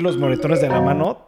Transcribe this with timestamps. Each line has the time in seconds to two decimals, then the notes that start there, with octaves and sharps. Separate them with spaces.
0.08 F4
0.24 D#4
0.39 C#5
0.48 C5
0.55 C#5
0.70 F#2 D#3 F#3 F5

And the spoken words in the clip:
los moretones de la mano,